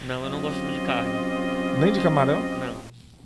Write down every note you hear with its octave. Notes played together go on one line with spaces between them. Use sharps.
F#3 C4 C#4 F4 G4 D#5